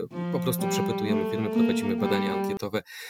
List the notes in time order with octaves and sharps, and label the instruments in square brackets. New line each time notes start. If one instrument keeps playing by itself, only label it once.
[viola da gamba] F3
G3
A3
A#3
G3